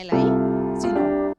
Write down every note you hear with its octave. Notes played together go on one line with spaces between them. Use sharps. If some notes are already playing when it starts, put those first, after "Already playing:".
C2 C3 F4 A4
F4
D4 G4